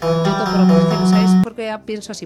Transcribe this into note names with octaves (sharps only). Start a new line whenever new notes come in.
E3
G3
F#3
E3
F#3
F#3